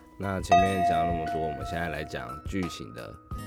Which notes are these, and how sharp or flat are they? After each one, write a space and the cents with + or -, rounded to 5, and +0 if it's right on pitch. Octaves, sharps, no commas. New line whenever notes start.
F5 -10